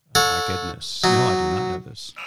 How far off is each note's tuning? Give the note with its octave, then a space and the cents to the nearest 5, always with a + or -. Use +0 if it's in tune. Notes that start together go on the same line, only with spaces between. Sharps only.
A4 +0 C#5 +0 F#5 -40
F#3 +0 D#4 -25